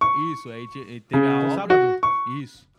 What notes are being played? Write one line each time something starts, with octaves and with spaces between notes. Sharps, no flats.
C#6
C#3
F#4
C#6